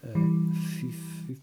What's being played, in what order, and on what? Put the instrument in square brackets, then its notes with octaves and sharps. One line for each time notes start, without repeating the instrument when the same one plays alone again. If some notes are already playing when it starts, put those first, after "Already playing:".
[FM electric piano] E3 G3